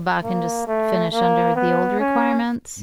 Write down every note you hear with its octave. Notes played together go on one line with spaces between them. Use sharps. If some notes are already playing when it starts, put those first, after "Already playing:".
A#3
A3
A#3
B3
C#4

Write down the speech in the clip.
back and just finish under the old requirements